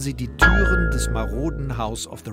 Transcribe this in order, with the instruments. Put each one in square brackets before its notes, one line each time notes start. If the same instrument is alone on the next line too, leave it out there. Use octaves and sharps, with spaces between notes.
[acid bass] A1 [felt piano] F6 G#6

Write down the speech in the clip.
sie die Türen des maroden House of the